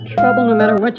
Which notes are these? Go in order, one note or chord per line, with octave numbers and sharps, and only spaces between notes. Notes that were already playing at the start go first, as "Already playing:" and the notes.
Already playing: A#2
G#3 F5
G#3 D#5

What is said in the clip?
Trouble, no matter what